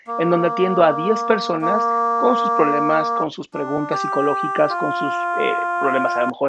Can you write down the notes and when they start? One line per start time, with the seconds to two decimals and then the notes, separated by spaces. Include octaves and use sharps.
0.07 A#3
1.61 A#3
3.54 D4
3.92 G4
4.69 F4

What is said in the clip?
en donde atiendo a 10 personas con sus problemas, con sus preguntas psicológicas, con sus eh, problemas a lo mejor